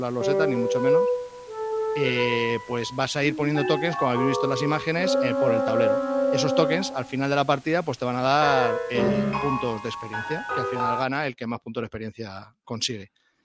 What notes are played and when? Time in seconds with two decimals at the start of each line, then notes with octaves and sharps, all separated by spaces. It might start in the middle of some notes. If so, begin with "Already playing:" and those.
0.21 G3
0.54 B4
0.76 B4
1.48 A4
1.77 A4
2.02 B4
2.18 B5
3.22 D#4
3.54 F#4 G5 G#5 G6 A6 E7
3.90 F5 C#6
4.14 G#4 B4 A#5 C#6 D6
4.95 C4 C#4
8.42 A#4 B4 E5 C6 G#6 A6
8.95 C#2 G3 G#3
9.33 G#5 A#5 C6 C#6 D#7
10.13 G#5 A#5 F#6 G#6
10.49 G4 B4 D#6
10.76 A5 D#6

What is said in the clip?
las losetas, ni mucho menos. Eh, pues vas a ir poniendo tokens, como habéis visto en las imágenes, eh, por el tablero. Esos tokens, al final de la partida, pues te van a dar eh, puntos de experiencia, que al final gana el que más puntos de experiencia consigue.